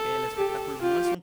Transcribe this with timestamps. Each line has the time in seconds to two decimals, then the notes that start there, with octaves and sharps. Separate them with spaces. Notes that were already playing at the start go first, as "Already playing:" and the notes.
Already playing: A4
0.36 G4 A4
0.80 F4 G4